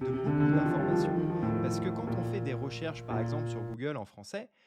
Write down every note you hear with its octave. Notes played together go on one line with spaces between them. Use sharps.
C3
C3
D3
D3
D#3
F3
G3
F3
D#3
D#3
F3
A2
A#2
A#2